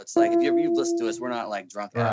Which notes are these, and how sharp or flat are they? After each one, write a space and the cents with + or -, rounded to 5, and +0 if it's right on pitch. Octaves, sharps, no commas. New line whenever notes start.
F4 -45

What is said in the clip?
It's like if you ever you've listened to us, we're not like drunk Right.